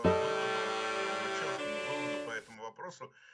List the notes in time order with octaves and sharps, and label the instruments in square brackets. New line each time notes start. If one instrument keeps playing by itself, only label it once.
[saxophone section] A2 G3 [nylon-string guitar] A4 D#5
[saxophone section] D3 F#3 D4